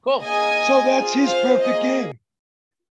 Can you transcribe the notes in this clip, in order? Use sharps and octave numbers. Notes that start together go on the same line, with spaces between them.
A#3 G#4 D#5 G#5
C4 F4 G#4
C5 F5
A#3 G#4 D#5